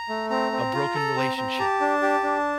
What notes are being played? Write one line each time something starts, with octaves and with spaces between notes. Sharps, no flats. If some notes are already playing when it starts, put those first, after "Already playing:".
Already playing: A#5
A3
C4 A#5
C4
F4
A4
C4
C4
G4 A5
D4
G4
D4